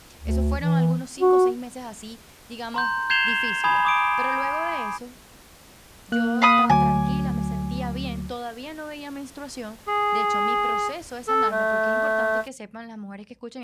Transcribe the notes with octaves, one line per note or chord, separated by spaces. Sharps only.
D2
E3
F#4
A#5 C6 G6
G6 G#6 C7 E7 F7 G7
G#5 B5 D#6 G#6
D6 D#6 D7
A#3 F#6
F5 B5 D#6
D2 F#3 G#5 D6
G#4
A4
A3